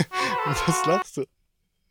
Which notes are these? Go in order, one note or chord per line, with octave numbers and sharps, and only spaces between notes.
F#4
C5
B4
A4
F4
F#4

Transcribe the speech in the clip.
Was lachst du?